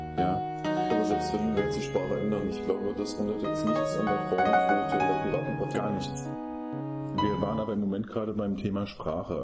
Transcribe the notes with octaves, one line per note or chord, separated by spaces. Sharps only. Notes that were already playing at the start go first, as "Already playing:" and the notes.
Already playing: D#2 F#4
D#3 F#4
F#3 D#4
F#4
D#4
D#2 F#4
C#3 G#4
G#3
B3
D#4
D#3 D#5
D#5
C#5
F#3
F#5
C#4 F#5
D#5
F#5
F#5
D#3
F#5
G#5
C#3
B3
D#4
C#3
D#2 B5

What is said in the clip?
Ja. Aber selbst wenn wir jetzt die Sprache ändern, ich glaube, das ändert jetzt nichts an der Frauenquote in der Piratenpartei. Gar nichts. Wir waren aber im Moment gerade beim Thema Sprache.